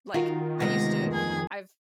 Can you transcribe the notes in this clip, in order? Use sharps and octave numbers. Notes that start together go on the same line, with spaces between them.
D#3 F4 F#4 A#4
D2 C3 G#3 B3 A#6
F2 G#4 G#6